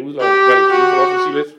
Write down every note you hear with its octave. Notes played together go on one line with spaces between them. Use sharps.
G4
F#4